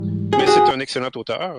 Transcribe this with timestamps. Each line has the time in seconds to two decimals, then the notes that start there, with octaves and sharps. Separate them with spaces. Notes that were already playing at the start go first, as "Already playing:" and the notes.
Already playing: G#2 E3 G3
0.33 G#4
0.39 G4
0.46 F#4 G#4